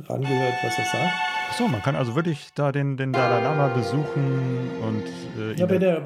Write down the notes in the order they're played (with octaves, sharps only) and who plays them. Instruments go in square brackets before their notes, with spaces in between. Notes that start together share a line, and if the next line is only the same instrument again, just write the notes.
[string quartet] F#5 A5 C#6
[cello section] C3 F3 [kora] B3 G4 F5 [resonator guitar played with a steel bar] F4 [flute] A#4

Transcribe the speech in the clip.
angehört, was er sagt. Achso, man kann also wirklich da den, den Dalai Lama besuchen und äh, Ja, wenn er,